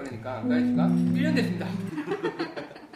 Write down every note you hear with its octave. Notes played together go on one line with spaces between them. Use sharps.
A2
B3
F3
A2
G3
G3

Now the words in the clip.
그러니까 그 아저씨가 1년 됐습니다.